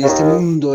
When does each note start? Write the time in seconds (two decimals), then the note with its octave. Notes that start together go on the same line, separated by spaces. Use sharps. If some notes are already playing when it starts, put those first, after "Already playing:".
0.03 C#3
0.07 D#2 D#3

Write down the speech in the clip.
este mundo